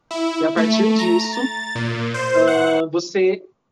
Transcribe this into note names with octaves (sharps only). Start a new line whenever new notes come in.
E4
A3
A#5
A6
A#2
C5
F#5